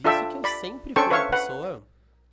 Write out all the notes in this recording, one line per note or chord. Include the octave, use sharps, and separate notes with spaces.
D4 F4 A4 E5 G5 E6
D5 B5
C#4 D4 A4 C5 G5 C#6
B4 C#5 E5 F5 C#6
B4 F#5